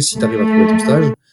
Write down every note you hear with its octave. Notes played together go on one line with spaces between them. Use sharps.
A3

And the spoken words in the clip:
Si tu arrives à trouver ton stage,